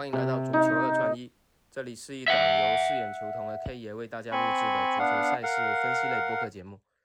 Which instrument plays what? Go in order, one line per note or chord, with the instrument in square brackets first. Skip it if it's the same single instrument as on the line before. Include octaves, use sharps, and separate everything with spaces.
[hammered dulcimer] C3
D#4
[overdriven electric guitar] E5 F#5
[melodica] C4 G#5 B5 C#6
B3 D4 F5 F#5
A#4 F5 F#5